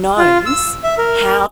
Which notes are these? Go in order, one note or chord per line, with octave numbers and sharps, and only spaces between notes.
F4
E6
E5
A#4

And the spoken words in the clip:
knows how